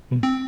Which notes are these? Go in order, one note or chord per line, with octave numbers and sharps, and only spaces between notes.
C4